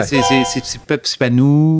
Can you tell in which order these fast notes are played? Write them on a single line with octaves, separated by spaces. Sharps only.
B4 F5 G5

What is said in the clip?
Ouais. C'est pas, pas nous.